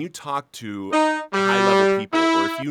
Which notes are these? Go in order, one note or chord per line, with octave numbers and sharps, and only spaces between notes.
D#4
G3
E4